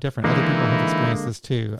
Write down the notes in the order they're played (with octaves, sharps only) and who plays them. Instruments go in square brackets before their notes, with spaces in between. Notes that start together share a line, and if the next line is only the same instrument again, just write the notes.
[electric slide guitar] D3 G#3 A#3 [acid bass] E3 [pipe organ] D#4 E4